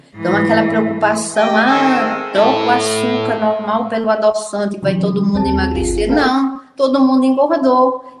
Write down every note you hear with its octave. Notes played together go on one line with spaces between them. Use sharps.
G#2 E3
G4 D#5 G5
D#3 C4 A4
G#3
E4 A4
C#3 E3 F#3
D#2 C4 G#4 A5
G1 F4 G#4
A#3 A4 A#4 F5 G5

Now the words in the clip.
Então, aquela preocupação, ah, troca o açúcar normal pelo adoçante, vai todo mundo emagrecer. Não, todo mundo engordou.